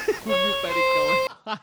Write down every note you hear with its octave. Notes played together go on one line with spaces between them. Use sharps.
C#5
C5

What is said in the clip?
Comi o pericão.